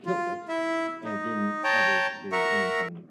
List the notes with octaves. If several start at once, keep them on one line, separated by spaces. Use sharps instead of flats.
F4
E4 E5
D#4
C#5 G5 A5 A#5
A#4 E5 F#5 A#5 C#6